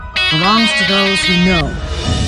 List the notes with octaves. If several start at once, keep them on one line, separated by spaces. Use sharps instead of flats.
F#4
E4
E4
D#4
C#4
C#4
D#4
D#4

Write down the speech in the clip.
belongs to those who know